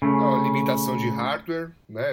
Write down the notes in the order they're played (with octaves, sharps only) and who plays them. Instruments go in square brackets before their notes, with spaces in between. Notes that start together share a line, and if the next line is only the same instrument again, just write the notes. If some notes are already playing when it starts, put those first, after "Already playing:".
[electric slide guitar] C#3 A3